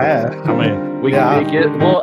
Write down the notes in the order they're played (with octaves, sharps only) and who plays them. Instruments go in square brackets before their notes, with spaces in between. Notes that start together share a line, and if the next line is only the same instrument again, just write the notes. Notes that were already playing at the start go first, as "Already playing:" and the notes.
Already playing: [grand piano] D#3 [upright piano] G3 C4 G4 A#4
[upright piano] D3 G3 C4 F4 A#4
[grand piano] D#3 [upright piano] G#3 D4 G4
[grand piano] D#3
D3
[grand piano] D#3 [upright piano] F3 G#3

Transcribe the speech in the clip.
half. I mean, We Yeah. it get well.